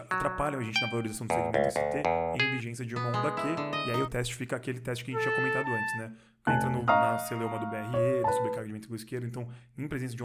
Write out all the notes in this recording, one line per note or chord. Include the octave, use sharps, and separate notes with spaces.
F#3
G5
E2
C#2
D2
E2
G#4
B3
G#3
E4
D3
D#5
D#4
A4
A5
F1 G#5 A5 F#6
D#5 F5 A#5 C#6 D#6 F6
C#5
B4 A5